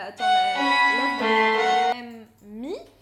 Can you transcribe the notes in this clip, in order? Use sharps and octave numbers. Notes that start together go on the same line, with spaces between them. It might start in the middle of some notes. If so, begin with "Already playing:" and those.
F#5
C#4 B5
A3 C6
A#4 F#5